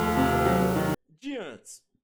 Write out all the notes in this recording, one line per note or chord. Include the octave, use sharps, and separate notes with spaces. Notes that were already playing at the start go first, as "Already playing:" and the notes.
Already playing: D#2 F3 A3
C3
F#3
D#3